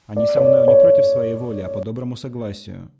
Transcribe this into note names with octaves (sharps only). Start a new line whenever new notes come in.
D5
C#5
D5
C#5